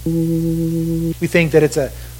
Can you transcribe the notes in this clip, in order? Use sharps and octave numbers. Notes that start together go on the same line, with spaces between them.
E3